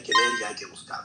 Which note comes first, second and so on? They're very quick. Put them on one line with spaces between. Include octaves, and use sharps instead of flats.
A#6 C6 G6